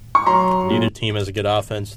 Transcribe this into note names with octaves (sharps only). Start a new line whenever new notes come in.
C#6
F#3 A#5 C6
A#2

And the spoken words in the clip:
Neither team has a good offense.